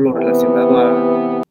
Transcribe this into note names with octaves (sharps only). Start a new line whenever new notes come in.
C3 E3 B3